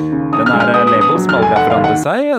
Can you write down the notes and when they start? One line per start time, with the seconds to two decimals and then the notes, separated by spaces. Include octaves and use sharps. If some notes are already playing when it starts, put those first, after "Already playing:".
Already playing: D#2
0.12 C#3
0.33 A#1 D#6
0.46 F6
0.53 G#3
0.60 F6
0.74 B3 D#6
0.87 D#6
0.94 A#1
1.01 D#6
1.15 F#3
1.29 F6
1.36 F1
1.42 G#5
1.56 F1 F#5
1.70 F5
1.77 D#2
1.84 F#5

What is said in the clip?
Den er eh, label som aldri har forandret seg.